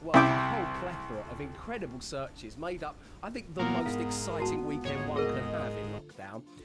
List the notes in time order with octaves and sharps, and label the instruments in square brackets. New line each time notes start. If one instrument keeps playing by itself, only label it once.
[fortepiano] C2 C3 E4 G5 D6
[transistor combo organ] A#2 F#3 A#3 [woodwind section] B3 [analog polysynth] A#4
[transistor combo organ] G#2 [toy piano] E4 F5
[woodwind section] C#2 A#3 B3 [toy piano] E4 F#4 A5
[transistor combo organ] G#2 [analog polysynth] C#5
[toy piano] G#4 A#4 [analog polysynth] D#5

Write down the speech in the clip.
Well, a whole plethora of incredible searches made up, I think, the most exciting weekend one can have in lockdown.